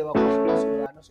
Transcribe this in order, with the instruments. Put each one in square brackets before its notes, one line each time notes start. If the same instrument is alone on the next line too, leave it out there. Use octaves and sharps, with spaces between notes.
[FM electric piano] A2 F#3 B3 F#4 [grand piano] A3 C#4
[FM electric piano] E3 B3 E4